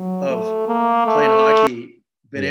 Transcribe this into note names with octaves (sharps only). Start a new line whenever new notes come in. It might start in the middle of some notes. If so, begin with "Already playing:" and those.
Already playing: F#3
A3
A#3
A3